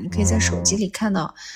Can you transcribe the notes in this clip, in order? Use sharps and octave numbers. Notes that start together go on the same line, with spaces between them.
F2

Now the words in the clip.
你可以在手机里看到